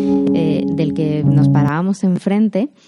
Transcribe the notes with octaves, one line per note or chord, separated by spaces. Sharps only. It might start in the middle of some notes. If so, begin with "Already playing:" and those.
Already playing: G3 C#4 G#4
C#3 G3 C#4